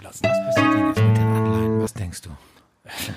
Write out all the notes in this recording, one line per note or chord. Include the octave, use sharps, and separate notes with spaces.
E5
C#4 D#4
A2